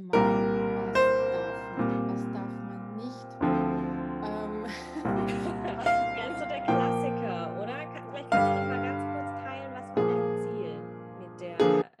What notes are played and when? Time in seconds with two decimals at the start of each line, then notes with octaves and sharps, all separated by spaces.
0.13 C2 A#2 G3 A#3 A#4
0.95 C5
1.77 A#2 G3 C4
3.41 D2 D3 F3 C4
5.05 C2 A#2 G3
5.86 F5
6.68 A#2 F3 A#3 G5
8.32 G2 D3 G3 F5
9.96 A#2 F3 A#3 G#4
11.60 D3 F3 A#3 G#4